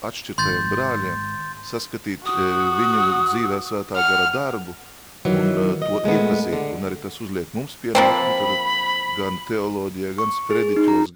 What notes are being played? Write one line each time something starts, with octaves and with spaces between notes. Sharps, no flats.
G#1 C6 G6 A6
F#4 D#6
F#5 F6
D#3 E3 F#3
D#5
A#2 G#3 A3 B3
D3
F3 A#3 C4 B5
C#6
G#4
D#4
A#5